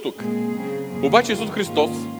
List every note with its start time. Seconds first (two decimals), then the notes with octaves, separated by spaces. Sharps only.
0.16 A#2 G#3 C4 G#4
0.54 C#3 F#3 C4
0.91 F2 C#3 F3 A#3 C#4 G#4
1.27 F2 D#3 G#3 F4
1.65 G#2 D#3 A#3 C#4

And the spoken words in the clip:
тук? Обаче Исус Христос